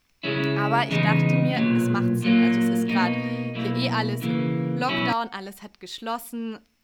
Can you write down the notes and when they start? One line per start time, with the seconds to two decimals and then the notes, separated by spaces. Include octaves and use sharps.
0.23 C#3 G#3 C#4 E4
0.90 E2 C#3 G#3 D#4
1.56 B1 A#2 F#3
2.22 A#2 F#3 A#3
2.88 B2 A#3 D#4
3.55 B1 B2 A#3 E4
4.21 C#3 E3 A#3
4.88 B2 F#3 C#4 E4